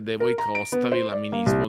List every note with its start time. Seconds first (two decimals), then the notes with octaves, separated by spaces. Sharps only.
0.20 A#4
0.38 A#5
0.55 D7
0.72 B3
0.92 C5
1.12 D5
1.32 A#3
1.46 C2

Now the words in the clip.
devojka ostavila mi nismo